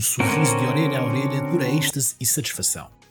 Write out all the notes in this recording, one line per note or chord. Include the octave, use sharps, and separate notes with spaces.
D3 C4 C#4 F#4 A#4